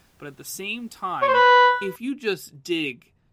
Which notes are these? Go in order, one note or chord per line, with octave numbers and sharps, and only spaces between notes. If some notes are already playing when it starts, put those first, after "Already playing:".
C#5
C5
B4